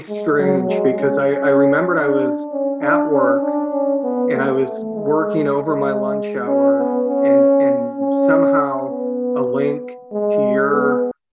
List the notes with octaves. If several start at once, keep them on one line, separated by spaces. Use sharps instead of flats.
G#3
F#3
G#3
C#4
C#4
D4
C#4
D4
C#4
D4
C#4
B3
A3
G#3
G#3
C#4
B3
C#4
C#4
B3
G#3
B3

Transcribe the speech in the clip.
strange because I, I remembered I was at work and I was working over my lunch hour and and somehow a link to your